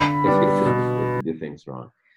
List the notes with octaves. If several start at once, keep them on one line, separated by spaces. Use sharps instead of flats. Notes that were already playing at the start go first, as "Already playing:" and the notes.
Already playing: D3 B5
G3 B3 D4
B2